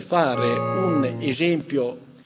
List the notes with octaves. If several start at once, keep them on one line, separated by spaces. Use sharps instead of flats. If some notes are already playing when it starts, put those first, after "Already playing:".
A#2 F3 G#4 C#5